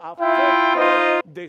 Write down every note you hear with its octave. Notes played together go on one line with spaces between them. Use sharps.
E4 F4 E5 G5
D#4 F4 C5 D#5